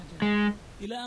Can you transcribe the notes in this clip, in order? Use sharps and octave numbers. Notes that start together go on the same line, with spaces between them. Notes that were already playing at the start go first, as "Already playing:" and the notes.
G#3